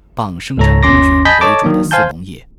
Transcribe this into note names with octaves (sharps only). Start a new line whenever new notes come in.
C#2 G#2 A4 C#5 A#5
G1 D#2 C#4 C6 D6 A#6
D#5 G#5 A5 B5 G6 B6
A4 C#5 D#5 A5 D6
D#3 F#3 A#3 D4
C5 F5 G#5 A5 G6